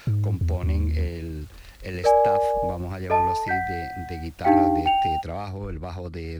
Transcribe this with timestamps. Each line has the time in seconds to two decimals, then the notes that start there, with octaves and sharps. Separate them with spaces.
0.07 G#2
0.41 E2
0.63 D#2
2.04 A#4 D5 G#5
3.10 A4 D#5 A5
3.48 F#5 G6 B6
4.45 D4 D#4 G4 F5 G5
4.86 G5 F7